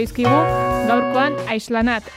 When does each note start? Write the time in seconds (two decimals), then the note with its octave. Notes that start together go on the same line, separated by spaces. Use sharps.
0.24 B2 C#5 F#5 C#6